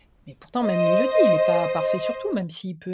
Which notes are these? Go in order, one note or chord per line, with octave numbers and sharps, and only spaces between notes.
C5 D#5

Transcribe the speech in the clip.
Mais pourtant, même lui le dit, il n'est pas parfait sur tout, même s'il peut